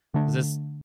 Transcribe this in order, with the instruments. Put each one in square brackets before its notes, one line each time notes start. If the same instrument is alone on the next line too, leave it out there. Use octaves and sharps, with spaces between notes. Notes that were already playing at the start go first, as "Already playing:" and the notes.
[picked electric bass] D3 A3 D4